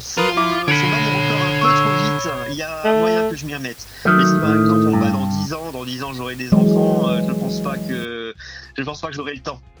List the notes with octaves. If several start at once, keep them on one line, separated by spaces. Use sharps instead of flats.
F4 A#4 B4 D#6
E4 D6
D3 C#5 B5 B6 C#7 D7
C#6 E6
A3
D#3 F#3 A3
A2
G2
E3 F#3 G#3